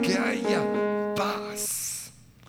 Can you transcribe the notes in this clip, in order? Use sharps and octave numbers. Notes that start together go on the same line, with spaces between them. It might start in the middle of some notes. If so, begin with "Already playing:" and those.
Already playing: A#3 B3 C#4
A#3
G#3
G#3